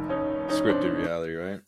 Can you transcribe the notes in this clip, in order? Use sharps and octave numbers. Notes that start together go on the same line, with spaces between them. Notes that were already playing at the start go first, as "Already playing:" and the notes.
Already playing: F1 D#2 D#3
C#4 D#4
C#4 D#4
C4 D4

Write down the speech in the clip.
scripted reality, right?